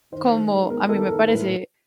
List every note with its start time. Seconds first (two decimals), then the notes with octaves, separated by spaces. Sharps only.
0.12 D#3 C5
0.31 D#3
0.51 G#3
0.70 B3 A#4
0.89 D#3 A4
1.09 D#3 A#4
1.28 A2 B4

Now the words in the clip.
como a mí me parece